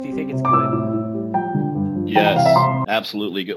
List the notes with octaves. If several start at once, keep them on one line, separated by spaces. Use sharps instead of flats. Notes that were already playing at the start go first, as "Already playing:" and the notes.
Already playing: C4
G3
C3
D6
A2 E6
A2
A2
G3
F3 G5
D3
G2
F3
E3 G5
G5
C3 F5
E5
C3 C6